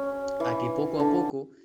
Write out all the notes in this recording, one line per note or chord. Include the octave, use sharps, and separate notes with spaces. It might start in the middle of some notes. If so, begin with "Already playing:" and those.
Already playing: C#4
E3
D3